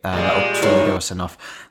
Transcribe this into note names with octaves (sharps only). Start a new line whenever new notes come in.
A#2 G3 G#3
F#2 D#3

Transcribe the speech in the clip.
Um, it'll truly give us enough.